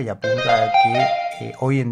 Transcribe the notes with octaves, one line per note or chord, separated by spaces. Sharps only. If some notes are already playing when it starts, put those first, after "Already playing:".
C5
D#5
F5
G5
D#5
F5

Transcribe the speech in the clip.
y apunta a que eh, hoy en